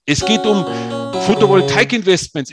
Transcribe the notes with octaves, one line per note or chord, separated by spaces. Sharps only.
C#4 F#4
C#4
A#2
C#4
F#3 E4
C#3
C#3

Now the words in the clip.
Es geht um Photovoltaikinvestments.